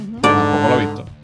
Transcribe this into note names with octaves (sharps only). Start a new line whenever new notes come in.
G#2 D3 D5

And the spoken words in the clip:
que tampoco lo he visto.